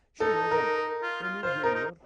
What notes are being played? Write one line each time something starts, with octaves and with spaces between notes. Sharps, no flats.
D#4 A4
A#4
F4
F4
F4 C5
D#4 A#4
D#4